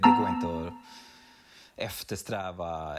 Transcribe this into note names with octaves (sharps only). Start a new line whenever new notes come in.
B3 A5 A#5 E6